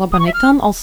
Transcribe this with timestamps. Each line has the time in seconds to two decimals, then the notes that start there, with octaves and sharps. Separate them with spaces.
0.12 D#6
0.20 C#6
0.27 E5
0.34 F6